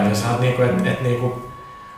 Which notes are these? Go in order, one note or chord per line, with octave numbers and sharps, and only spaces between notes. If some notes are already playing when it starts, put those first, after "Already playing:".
Already playing: C#3 G#3
A4
B4
C#3 F#3 A3